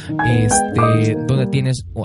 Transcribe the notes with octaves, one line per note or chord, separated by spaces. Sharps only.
D#3
G#5 G#6
B3
G#3 G5 G6
G#2
D6
D#5 D#6
D#3
A#3
G3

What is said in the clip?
este, donde tienes,